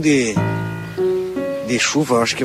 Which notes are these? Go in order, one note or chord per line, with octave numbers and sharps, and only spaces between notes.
A1
F#3
C#4